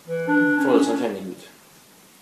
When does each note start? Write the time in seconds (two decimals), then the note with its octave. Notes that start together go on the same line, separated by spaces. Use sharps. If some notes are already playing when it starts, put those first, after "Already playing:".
0.07 E3
0.28 D4
0.58 C#4
0.75 C#4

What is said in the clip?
for alle som kjenner Gud.